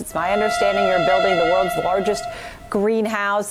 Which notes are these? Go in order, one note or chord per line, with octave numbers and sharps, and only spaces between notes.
E5 F5